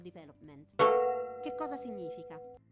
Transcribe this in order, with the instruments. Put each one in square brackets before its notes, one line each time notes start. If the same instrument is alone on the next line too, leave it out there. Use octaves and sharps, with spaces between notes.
[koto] A3 A#3 F#4 [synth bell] B4 F#5